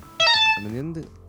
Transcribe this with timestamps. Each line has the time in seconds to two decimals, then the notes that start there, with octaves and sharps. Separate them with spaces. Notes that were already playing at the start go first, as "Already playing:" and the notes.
0.20 E5
0.27 A#5
0.34 A5